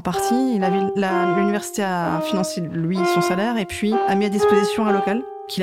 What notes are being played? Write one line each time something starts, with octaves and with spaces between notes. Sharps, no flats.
G4
G4
F4
D#4
F4
G4
G#4
G4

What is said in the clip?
partie, et la ville, l'université a financé lui son salaire, et puis a mis à disposition un local qu'il